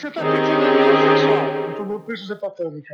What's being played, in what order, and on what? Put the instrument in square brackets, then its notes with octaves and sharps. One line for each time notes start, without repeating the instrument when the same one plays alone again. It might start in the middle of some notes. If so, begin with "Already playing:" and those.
[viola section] D#3 C4 C#4 G4 G#4